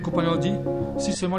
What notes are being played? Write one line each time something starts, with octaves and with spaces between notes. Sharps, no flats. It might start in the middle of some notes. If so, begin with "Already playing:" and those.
Already playing: C#2
C4 D#4
C#3 C#4 F4
C#4 F4
C#2
C#4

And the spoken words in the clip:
compagnons ont dit si seulement